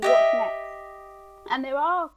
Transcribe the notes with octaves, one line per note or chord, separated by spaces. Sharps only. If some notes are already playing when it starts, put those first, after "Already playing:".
G4 D#5 E5